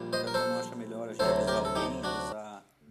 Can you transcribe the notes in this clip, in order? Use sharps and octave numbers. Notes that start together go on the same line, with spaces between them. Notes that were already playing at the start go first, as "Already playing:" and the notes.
Already playing: A#1 A#2 G3
C5 D#5
A#4
A4 C5
D2 C3 F#3 A4 C5
G4 A#4
A4
D#4 G4
D4 F#4